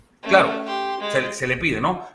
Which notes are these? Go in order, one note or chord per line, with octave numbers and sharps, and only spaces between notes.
A3 C#4
G4 C6
G#3